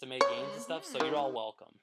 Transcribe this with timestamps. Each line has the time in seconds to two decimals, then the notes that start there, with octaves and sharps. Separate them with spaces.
0.21 C#5
1.00 D#3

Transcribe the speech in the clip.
to make games and stuff, so Mhm. you're all welcome.